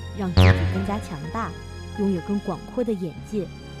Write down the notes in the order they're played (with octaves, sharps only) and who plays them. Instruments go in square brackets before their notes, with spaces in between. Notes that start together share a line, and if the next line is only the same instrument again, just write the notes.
[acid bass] F#2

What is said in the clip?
让自己更加强大，拥有更广阔的眼界，